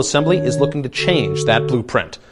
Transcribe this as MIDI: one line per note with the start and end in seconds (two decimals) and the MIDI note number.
0.17 0.69 51
0.17 0.69 62
0.17 0.69 73
0.97 1.73 50
0.97 1.73 66
0.97 1.73 69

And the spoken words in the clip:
Assembly is looking to change that blueprint.